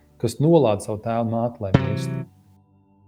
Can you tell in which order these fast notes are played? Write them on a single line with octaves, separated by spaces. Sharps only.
C3 F#3 E3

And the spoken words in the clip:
kas nolādē savu tēvu un māti, lai mirst.